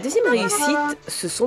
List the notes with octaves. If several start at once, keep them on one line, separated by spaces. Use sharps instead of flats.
B4
F#3
A#4
G#4
D4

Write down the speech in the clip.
deuxième réussite, ce sont